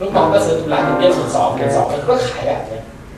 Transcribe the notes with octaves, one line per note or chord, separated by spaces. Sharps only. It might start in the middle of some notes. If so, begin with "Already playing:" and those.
D#2 G#2
C4 D4 F4 G4 C5
A#2 C#3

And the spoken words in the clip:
ลูกน้องก็ซื้อทุนร้านหนึ่งเบี้ยหมื่นสองหมื่นสองก็ขายแบบนี้